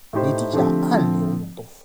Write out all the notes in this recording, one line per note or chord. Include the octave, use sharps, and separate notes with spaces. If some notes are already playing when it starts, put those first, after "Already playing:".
A2 A3 D#4 G4 C5
D3 F3 A3 C4 G4
D3 F3 C4